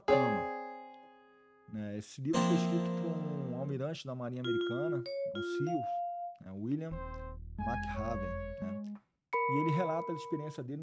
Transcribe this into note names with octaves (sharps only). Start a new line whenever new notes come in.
C4 G#4 C#5 D5
F3 A#3 C4 D4 E4
F4
F4
C#5
F4
F5
D#1 C4 C5
F#1 F2 G#3 G#5
C#5
G#3
A#4 B5 C#7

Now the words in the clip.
Cama. Né? Esse livro foi escrito por um almirante da Marinha Americana, um SEAL, né? William McHaven. Né? E ele relata a experiência dele